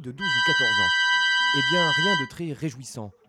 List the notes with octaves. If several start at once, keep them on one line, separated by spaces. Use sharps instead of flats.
B5 G6